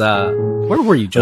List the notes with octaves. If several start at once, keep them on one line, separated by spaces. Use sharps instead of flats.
A2 G#4
A2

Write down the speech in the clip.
uh Where were you, John?